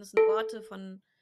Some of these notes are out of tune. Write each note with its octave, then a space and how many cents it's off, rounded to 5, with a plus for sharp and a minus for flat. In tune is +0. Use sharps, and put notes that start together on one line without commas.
A4 +0